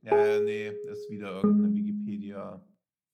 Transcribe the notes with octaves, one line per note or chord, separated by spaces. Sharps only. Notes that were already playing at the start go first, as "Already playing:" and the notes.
G#4
G#3